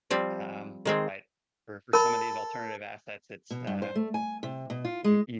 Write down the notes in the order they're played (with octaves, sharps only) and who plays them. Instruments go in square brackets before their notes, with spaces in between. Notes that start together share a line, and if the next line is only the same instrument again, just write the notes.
[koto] F3 G3 C4
D#3 G#3 C4
[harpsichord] A4 [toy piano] A#4 B5
[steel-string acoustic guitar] B2
G2
C5
A3
G#5
C3
B2
F4
G#3